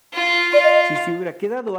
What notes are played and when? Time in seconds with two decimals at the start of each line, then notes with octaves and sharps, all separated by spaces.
0.13 F4
0.54 F4 D5
0.64 D#5